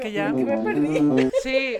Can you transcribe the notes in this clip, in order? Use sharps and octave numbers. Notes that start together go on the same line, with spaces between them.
D#3
D3
C3
A#2
A2
A#2
D3
D#3
D3
C3